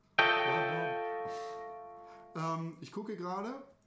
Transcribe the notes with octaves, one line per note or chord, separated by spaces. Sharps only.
F4 A4 C#5 D#5 E5 G5